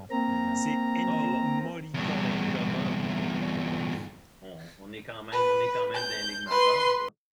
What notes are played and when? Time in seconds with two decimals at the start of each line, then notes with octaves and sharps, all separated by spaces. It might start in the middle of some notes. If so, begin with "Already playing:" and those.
0.10 A#3 C4 A#5
1.94 E2 G2
5.32 B4
5.95 G6
6.49 B4 C6